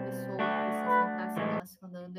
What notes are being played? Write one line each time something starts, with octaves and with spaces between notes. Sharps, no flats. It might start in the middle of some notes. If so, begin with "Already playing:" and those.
Already playing: B2 G3 C4
A3 D4 F#4
B4
A2 E3 G#3